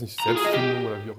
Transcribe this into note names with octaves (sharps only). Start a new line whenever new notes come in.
A#5
F4
G#4
D#5
G4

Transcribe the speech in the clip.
nicht, Selbstfindung oder wie auch